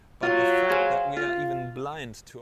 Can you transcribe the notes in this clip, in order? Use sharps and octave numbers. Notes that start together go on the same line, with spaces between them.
F#3 F4
G#4 C5 F5
F4